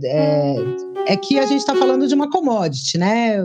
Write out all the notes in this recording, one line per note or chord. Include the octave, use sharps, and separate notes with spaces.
C#4
F#4
G4
G#4
F#4